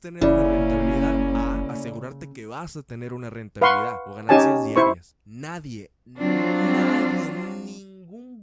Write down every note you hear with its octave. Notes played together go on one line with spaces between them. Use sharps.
F#1 C#3 A#3 C#4 E4 D5
B4 F5 F#5 C6 C#6
C#4 D#4 G4 C#5 G#5 A5
E4 C5 C#6
F#3 C4 D4 F4